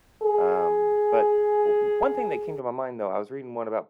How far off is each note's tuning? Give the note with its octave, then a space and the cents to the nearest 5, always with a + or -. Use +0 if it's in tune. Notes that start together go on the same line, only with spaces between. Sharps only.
G#4 +10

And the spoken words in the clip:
um, but one thing that came to my mind, though, I was reading one about